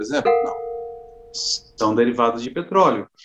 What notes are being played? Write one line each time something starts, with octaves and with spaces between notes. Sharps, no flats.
A4 A#4 F5 F#5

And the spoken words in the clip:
exemplo? Não. São derivadas de petróleo.